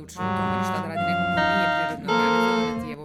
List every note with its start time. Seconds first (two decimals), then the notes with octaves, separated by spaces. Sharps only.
0.18 G#2 F#3 G3
0.96 F#2 F3 F5
1.37 D#4
2.08 A#3 A4 A#4 C5